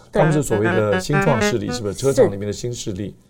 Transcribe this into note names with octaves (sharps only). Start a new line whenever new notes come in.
F3
F#3
F#3
F3
F#3
F#3
G3
A#3
A3
G#3
B3